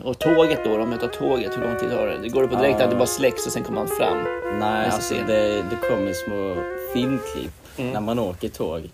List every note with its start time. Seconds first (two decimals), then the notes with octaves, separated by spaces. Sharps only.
0.22 B4 D#5
0.40 B4
0.57 F4
0.75 E4
0.92 F#4
1.10 G#4
1.27 G4
1.44 F#4
1.62 D5
2.32 F4
3.03 G#4
3.20 A4
3.38 G#4
3.54 G#4
3.73 G4
3.91 G#4
4.03 A#4
4.07 F4 A4
4.25 B4
4.42 F4 B4
5.83 C5
6.53 F4
6.70 F#4
6.88 G4
7.01 A4
7.05 G#4
7.23 A4